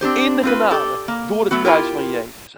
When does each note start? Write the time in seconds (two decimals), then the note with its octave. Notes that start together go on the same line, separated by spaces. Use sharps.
0.01 C4 D4 G4 C5
0.43 C4 F4 B4
0.71 G4 A4 D5
1.08 A#3
1.51 F#3 A3 B3 F#4
1.65 E4 F4 G4 A#4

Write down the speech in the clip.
In de genade. Door het kruis van Jezus.